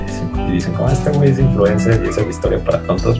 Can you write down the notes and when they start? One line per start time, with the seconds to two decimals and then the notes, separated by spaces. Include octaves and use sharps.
0.09 B3
0.32 D#2
0.53 E3
0.74 A2
0.97 F#3
1.18 C#3
1.40 F#3
1.61 F#3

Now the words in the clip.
y dicen, como, "Ah, este güey es influencer y esa es la historia para tontos,